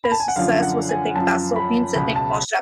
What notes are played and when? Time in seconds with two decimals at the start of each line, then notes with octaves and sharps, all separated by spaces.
0.04 B5
0.12 A5
0.20 G#5
0.28 F#5
0.36 F#2 D3 F3 F5
0.62 F#5
0.89 G#5
1.16 F#2 F3 A5
1.56 B5
1.96 C#2 B2 B5
2.16 A5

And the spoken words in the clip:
ter sucesso, você tem que estar sorrindo, você tem que mostrar